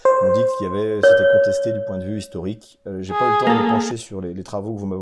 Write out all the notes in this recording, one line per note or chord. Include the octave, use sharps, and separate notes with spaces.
C5
C#5
G#4
A#3 A4